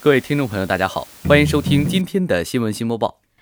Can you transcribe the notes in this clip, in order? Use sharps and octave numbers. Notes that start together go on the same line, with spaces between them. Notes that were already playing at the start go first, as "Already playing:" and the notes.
E2 D3 D#3 F3
G1 G2 C#3 F#3
C3 F3 A#3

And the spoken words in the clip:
各位听众朋友，大家好，欢迎收听今天的新闻新播报。